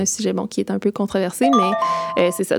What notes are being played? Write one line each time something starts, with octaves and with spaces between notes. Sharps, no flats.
F5
D6
A5
E5
C6